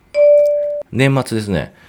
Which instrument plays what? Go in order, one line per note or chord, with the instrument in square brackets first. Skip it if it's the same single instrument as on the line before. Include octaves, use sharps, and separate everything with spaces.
[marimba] D5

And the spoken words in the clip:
年末ですね。